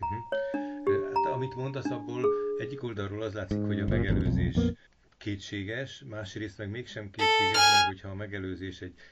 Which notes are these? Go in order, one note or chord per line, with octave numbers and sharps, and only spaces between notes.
A#5
C#5
D4
G4
A#5
D4
G#4
G#2
F#1 A#2
G#1 E2 G2
E1 B1 F2
A#1 F2 A#3 B3
A4
G#5 F6